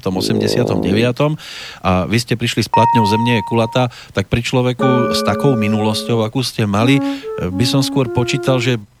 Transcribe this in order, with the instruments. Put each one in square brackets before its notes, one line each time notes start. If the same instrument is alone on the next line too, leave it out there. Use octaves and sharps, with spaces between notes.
[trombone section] G#1
[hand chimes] A#5
A3 G#4 C#5 D6 F#6 D7
[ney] C#4
A4
C#4
F4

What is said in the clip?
tom 89. a vy ste prišli s platňou Zemne je kulata, tak pri človeku s takou minulosťou, akú ste mali, by som skôr počítal, že